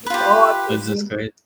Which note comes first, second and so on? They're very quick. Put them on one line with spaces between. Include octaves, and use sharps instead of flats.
B4 F4 G4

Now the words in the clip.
todas as coisas.